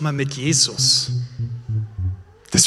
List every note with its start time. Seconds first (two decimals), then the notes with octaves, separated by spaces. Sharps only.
0.18 C#3
0.48 C3
0.78 C3
1.08 B2
1.39 A#2
1.69 A2
1.98 F#2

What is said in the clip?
mal mit Jesus. Das